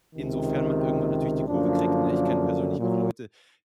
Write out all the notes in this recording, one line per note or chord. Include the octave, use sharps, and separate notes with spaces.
C#2 C3 D#3
F#2 D3 F3 A#3 D4
A#2 F#3